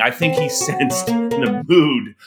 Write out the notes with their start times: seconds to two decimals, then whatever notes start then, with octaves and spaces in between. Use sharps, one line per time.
0.22 C4
0.37 B4
0.61 F#4
0.90 F#3
1.07 A#3
1.31 A#3
1.46 B3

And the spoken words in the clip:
I think he sensed the mood.